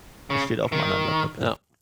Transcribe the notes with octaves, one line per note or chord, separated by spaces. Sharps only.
C#3
D#3